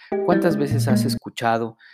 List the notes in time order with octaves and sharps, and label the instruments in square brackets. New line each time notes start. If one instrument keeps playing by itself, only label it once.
[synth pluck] G#3 [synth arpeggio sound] G4
[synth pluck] G3 [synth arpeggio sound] E4
[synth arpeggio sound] G#3
A#2
[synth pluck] G#3 [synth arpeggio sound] A#3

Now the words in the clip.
¿Cuántas veces has escuchado